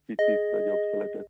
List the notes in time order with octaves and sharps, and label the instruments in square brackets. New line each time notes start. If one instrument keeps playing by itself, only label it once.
[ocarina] G#4 [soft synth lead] D#5